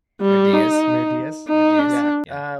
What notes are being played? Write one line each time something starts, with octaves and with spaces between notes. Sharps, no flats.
G3
D#4
D#4
D4